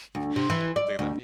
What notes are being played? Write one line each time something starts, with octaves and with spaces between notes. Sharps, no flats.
D2
C3
E3
D5
D2